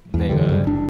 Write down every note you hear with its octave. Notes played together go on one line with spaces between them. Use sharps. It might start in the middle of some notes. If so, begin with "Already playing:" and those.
E2
E1 D3 E3 G3
F#2 C#3 G3
F#1 D4